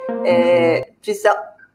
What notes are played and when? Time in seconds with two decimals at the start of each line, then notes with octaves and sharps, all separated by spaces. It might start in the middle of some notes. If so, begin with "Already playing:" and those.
Already playing: C5
0.09 A#3
0.30 B2
0.52 B2